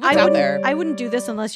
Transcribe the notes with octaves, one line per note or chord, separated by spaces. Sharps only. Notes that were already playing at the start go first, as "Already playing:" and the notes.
G3 C#5 D5